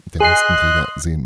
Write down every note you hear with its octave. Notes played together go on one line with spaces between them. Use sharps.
G#4 D#5 C6 F#6 C7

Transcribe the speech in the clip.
der Maskenträger sehen